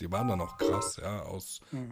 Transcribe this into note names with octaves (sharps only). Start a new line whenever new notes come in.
G5 D#6
C6
D4 E4 G4 A4 A#4 C#5
A#5 C6 E6